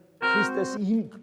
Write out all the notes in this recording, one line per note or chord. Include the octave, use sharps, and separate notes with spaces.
C4 F#4 A#4 C5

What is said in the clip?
ქრისტეს იმ